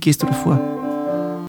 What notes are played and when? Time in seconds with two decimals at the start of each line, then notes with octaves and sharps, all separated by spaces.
0.20 D3 C4
0.49 D3 C4
0.77 D3 C4
1.05 F3 D4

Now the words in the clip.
gehst du davor?